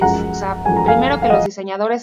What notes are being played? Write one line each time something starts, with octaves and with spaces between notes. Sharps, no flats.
F#2 F3 G#3 F#5 A#5
F#2 F3 G#3 G#5
A#5
F5 G#5
F5
F3 G#3 D#5 F#5